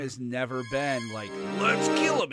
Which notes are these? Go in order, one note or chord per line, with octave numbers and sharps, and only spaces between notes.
C6 G#6 C#7
C#3 G3 D#4 G4 A#4 E6